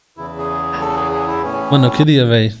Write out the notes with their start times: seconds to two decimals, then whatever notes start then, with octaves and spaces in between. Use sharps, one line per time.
0.17 E2 C#3 E3 E4
0.38 G#4
0.81 A4
0.97 G#4
1.11 G#4
1.28 E4
1.43 A2 E3 C#4